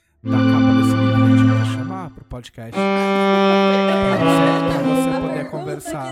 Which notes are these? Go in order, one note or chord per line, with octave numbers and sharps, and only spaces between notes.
A2 C4 D6 F#6
G3
E3 C#4
C4